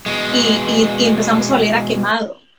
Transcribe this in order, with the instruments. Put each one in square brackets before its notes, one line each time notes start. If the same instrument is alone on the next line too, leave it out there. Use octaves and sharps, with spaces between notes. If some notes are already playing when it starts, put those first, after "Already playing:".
[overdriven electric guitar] B2 G#3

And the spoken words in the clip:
Y, y, empezamos a oler a quemado.